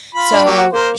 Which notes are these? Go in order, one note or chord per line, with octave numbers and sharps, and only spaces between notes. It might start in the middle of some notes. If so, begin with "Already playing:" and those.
F4 B5
D4
F#3 A#3 G4
F#4
A#3 A#4 C5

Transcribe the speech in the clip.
so